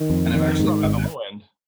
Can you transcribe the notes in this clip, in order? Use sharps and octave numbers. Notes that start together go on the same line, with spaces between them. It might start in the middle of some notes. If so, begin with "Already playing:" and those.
Already playing: D#3
F2
D#3
G#2
G#1